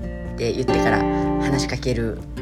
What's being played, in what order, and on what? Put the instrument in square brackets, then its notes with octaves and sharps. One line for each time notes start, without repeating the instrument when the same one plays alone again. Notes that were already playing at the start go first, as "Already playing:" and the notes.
[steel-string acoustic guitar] F3 D4 G4